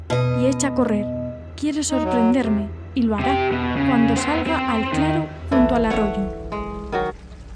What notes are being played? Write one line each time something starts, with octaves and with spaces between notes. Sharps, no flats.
B2 D#5
D#4
F#3
C3
C3 G4
B2
C#3
B3 C5
C4
D#3
E3 A3 D4
A3 C#5 F#5
G#3
D#3 F#3 F#4